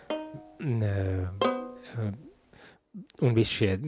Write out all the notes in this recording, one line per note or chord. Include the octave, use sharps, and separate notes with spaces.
D#4
B3 C5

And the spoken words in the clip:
n, un visi šie,